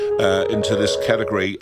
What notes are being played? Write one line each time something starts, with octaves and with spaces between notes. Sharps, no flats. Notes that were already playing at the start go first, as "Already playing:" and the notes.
Already playing: G#4
G#4
A#4
D#5
C#5
B4
C#5